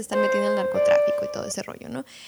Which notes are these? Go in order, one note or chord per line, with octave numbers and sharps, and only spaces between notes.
C5
D5